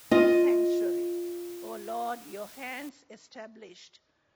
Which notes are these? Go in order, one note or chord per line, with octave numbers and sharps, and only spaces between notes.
F4 D#5